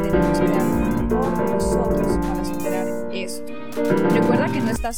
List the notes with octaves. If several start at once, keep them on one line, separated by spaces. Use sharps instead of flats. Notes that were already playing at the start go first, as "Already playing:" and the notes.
Already playing: E3 G3
D3 F3
D3 F3
A#2 D3
A#2
A2
A#2
F3 A3
F3 A3
G3 A#3
G3 A#3
F3 A3
D3 F3
G3
D3 F3
A#3 D4
A#3 D4
E3 G3
D3 F3
A2
A#2
A2 C3
A#2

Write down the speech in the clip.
tenemos que dar lo mejor de nosotros para superar esto. Recuerda que no estás